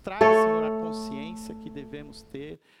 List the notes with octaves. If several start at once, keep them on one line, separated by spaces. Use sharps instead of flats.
A3 A4 C#5